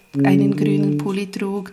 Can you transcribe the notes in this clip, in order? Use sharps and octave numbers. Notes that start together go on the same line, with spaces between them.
C#3
D3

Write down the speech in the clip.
einen grünen Pulli trug.